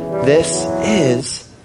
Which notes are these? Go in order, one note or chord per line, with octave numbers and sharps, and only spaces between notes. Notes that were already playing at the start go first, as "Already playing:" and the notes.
Already playing: E2 C#3 E3
G3
F#3